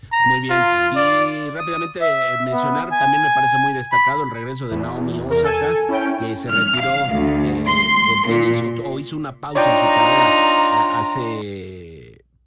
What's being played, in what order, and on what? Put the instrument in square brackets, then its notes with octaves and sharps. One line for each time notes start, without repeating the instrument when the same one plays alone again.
[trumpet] A#5
F4
D5
[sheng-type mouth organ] D#6
E5
B3
G#5
B5
[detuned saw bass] E2
[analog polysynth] A#4
A4 G#5
[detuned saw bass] C#4 [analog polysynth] E4 G5
[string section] F6
F5
D2
C6
A#2
[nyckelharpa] D4 F4 [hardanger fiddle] D#4 [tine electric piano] C#5 D5 G5 [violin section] A#5